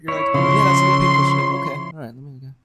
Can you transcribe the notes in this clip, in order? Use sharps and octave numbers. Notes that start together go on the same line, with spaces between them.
E4 C#5
C#3 F3 C6